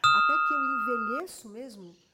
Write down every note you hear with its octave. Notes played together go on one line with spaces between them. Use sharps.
D#6 F6 E7